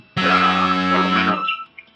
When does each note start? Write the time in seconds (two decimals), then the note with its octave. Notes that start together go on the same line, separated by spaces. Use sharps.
0.17 F#3 C#4 E6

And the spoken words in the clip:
da por lo menos